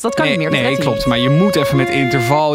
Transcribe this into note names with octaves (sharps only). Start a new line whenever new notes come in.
C#5
F4